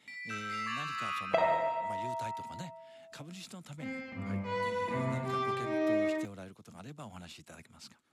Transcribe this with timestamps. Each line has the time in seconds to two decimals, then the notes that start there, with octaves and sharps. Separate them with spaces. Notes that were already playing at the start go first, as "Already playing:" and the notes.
0.08 B6 D7
0.29 E6 G6 E7
0.50 B6 C7 D7 F7
0.66 C#6 D6 G#6 A6 F7 F#7
0.98 D#6 F#6 D#7
1.34 E5 A#5
3.80 C4
4.15 G2
4.46 B4
4.91 C3
5.26 G4
5.64 D#4